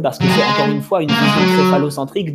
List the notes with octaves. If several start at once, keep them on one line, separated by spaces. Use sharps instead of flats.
F#3
G#3
A#3
G#3
F#3